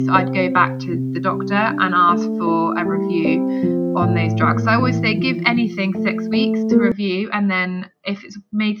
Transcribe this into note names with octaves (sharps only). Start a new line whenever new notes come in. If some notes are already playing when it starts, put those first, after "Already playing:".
Already playing: C3
C4
C3
C3
G3
D4
A3
E4
G3
C4
F3
A2
A#3
E3
F3
F3
A3
A3
A#3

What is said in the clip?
So I'd go back to the doctor and ask for a review on those drugs. So I always say give anything six weeks to review, and then if it's made